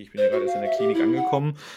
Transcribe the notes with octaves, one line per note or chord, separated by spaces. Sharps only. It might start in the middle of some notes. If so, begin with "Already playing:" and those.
C5
F#4
F5
E5
G4
E4
F#5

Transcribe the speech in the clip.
Ich bin ja gerade erst in der Klinik angekommen.